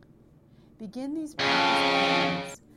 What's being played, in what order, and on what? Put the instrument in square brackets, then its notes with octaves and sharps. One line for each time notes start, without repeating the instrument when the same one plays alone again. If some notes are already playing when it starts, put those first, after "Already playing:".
[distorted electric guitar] F2 [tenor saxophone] C#3